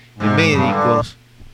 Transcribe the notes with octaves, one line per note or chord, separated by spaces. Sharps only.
G#2 C3
G2 C#3
D3